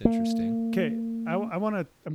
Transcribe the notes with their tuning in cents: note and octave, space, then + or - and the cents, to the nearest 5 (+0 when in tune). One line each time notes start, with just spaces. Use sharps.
A#3 -35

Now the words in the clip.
interesting. Okay, I, I want to. I'm